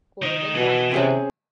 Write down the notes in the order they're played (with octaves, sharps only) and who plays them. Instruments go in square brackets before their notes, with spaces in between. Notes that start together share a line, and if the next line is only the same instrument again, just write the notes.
[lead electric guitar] D#3 D#4
[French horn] B2 [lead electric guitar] E3
[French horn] C3 [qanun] C#4 G#4 C5